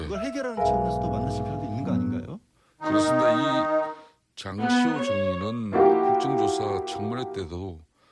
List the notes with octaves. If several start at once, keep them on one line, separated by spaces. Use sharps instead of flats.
E5 E6
B1 G#2 G#4 A#4 B4 E5 F5 G#5
F2 A2 F#3 B3
D#3 D#4
B3
C#5
F3 A#3 E4 F#4 G4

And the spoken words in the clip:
그걸 해결하는 차원에서도 만나실 필요도 있는 거 아닌가요? 그렇습니다. 이 장시호 정의는 국정조사 청문회 때도